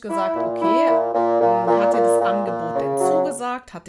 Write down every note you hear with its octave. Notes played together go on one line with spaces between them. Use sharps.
E4
A#2
E4
A#2
A#2
A#2
A#2
A#2
A#2
A#2
C#3
F#3